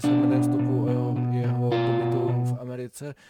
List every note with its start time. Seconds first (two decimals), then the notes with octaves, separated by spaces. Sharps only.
0.04 B2 D4
0.31 B2
0.59 B2
0.88 B2
1.16 B2
1.44 B2
1.71 B2 F4
2.00 B2
2.28 B2